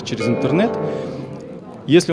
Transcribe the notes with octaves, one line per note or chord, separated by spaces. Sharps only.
G2 A3 A#4 C5